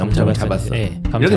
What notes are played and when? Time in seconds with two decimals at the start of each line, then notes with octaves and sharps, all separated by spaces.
0.12 G#2 E3
0.34 A#1
0.83 F3
1.05 D4